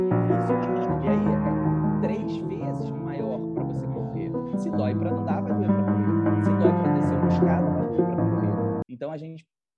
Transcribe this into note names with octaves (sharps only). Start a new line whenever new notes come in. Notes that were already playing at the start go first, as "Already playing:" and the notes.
Already playing: F#3 B3
A#1
A#2
B3
F#3
D#2
G#3
D#2
D#3
D#2
G#3
A3
E3
D2
C#3
A3
E3
A3
E3
C#2
C3
A3
E3
B3
G3
G#2
E3
B3
G3
G#2
G3
G#2
E3
G#2
G3
F3
D3
F#1
F2
F3
D3
A#3
F3
A1
G#2
A#3